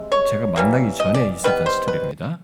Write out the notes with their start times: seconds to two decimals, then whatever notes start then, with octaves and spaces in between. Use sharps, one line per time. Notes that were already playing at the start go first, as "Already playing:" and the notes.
Already playing: C3 G#3
0.12 C#5
0.56 E3 G3 A#3
1.00 D#5
1.14 D5
1.44 D#3 G3 B3 B4
1.66 C5
1.88 B4